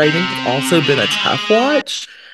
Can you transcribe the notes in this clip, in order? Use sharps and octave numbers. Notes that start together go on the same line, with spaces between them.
C3
D3
D3
G#3
G3
G#3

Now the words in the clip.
I think it's also been a tough watch.